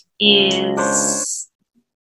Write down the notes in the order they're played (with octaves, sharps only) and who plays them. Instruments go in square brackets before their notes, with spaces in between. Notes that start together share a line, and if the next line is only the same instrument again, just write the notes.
[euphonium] C#2
[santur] D4 C5 C#5